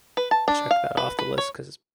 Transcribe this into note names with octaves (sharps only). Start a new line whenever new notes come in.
B4
A5
D4
F5
B4
B4
C#5